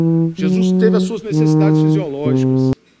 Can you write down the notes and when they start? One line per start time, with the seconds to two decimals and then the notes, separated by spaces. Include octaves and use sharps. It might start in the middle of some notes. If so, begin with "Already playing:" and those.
Already playing: E3
0.39 F#3
1.32 D#3
2.26 C3